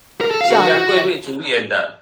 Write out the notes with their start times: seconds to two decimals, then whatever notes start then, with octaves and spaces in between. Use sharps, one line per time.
0.21 A#4
0.31 A4
0.41 F5
0.50 F#4